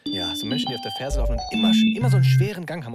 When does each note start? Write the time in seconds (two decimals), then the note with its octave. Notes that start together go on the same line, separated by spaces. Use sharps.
0.06 D4
0.51 B3
0.66 G5
1.10 G1
1.38 F#5
1.54 A3
2.01 C3